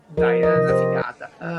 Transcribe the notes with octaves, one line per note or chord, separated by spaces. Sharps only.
F3 A#4 D#5
A#4 D#5
C3
G4 C5